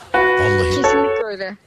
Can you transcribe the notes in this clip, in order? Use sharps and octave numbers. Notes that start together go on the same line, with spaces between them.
F#4 B4
A4 C#5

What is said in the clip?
Vallahi. Kesinlikle öyle.